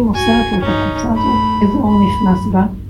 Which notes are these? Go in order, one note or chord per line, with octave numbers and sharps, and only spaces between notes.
F#4 G#5
C#4 D#4
A3 B5
B5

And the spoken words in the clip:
מוסרת לו את הקופסה הזאת, איזה אור נכנס בה?